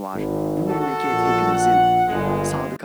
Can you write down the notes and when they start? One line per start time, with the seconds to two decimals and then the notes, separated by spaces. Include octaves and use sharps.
0.14 G#1
0.68 F#4 A4
1.10 A#1
1.53 F#5
2.08 G1 A#2 F3 G#3